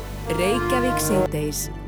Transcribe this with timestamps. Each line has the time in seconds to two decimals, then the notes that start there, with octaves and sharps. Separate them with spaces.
0.25 A#3
0.52 F4
0.81 D#3
1.08 F#3